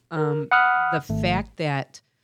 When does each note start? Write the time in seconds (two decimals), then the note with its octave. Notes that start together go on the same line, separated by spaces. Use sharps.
0.17 A#4
0.51 F#5 B5 D#6 F6 F#6
1.09 G#1 A3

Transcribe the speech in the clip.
Um, the fact that